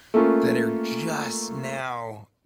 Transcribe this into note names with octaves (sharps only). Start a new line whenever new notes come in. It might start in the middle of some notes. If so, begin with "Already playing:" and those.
A3 A#3 C#4 F4